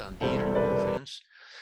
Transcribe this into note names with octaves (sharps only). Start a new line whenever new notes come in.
E1 E2 C3 G3 A4 C5
B4 D5